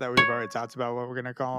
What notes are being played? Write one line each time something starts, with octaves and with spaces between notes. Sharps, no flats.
C#5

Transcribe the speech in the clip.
that we've already talked about what we're going to call